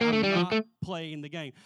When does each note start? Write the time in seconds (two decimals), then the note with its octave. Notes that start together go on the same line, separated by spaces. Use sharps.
0.01 A#3
0.13 A3
0.23 G3
0.35 F3
0.52 A3